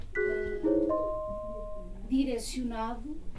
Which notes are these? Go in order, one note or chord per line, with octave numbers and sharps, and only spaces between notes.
F#4 G#4 F#6 B6
D#4 E4 G#4 C5 C#5
D#5 C6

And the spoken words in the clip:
uh, direcionado